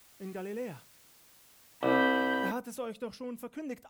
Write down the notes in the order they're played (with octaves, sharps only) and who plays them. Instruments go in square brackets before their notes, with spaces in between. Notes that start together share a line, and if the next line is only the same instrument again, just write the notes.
[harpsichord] C2 [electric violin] B5 G6